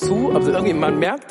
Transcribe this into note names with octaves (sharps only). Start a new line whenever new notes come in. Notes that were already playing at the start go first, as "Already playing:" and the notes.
D#2 F#4
C#3 F#3 F#4
A2 F#4
F#3 G#4